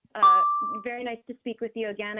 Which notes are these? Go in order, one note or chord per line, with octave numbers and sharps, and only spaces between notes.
D6